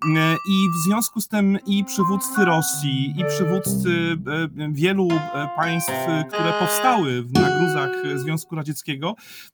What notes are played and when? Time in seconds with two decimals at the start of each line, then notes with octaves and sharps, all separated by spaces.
0.02 D6
1.60 C4
1.99 C6
2.34 F#5 C#6 F#6
2.74 D3
3.18 A4 D5
3.66 C2
5.10 F4
5.63 G5
5.88 C3
6.33 G#3
7.35 F#4